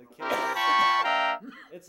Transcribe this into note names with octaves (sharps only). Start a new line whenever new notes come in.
C4 E4 G4 A#4
F4 G5 A5 B5 C#6
A#3 D4 E5 F5 G5 A#5